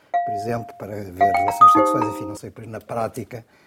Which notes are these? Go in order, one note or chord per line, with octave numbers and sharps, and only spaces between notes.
F5
F5
G5
A#5
D#6
D#4 G4 C5
A#5